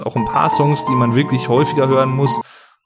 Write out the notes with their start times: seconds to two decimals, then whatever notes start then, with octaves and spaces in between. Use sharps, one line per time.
0.16 A3 A#5
0.34 A5
0.52 D#4 A#5
0.69 A#5
0.87 A3 C6
1.21 F#3
1.57 A#2 A#5
1.91 A#2 C6
2.26 A3 A#5